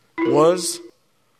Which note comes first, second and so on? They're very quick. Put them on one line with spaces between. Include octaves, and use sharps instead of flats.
E4 F4 A#4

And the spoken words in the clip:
was.